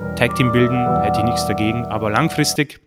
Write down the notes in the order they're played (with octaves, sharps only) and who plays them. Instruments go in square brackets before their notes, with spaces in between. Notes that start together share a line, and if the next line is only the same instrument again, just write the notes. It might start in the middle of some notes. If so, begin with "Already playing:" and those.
Already playing: [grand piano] E2 B2 G3 C#4 [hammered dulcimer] A#4
[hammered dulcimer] D5
D5
E5
F#5
[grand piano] E2 B2 G3 A#3 [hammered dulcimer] E5
[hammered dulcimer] E5
E5